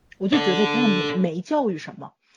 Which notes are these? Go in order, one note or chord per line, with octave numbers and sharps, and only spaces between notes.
A4 D5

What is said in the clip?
我就觉得这片子没没教育什么。